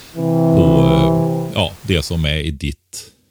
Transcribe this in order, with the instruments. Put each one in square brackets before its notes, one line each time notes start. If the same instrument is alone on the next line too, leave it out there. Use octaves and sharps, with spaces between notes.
[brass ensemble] C3 E3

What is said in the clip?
på eh, ja, det som är i ditt